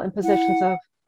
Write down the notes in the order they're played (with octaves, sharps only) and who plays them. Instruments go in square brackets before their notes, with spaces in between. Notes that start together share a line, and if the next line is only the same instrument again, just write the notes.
[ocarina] E4 [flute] F#5